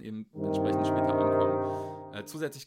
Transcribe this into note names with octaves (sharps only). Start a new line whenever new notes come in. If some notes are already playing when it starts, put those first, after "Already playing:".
G2 C3 D#3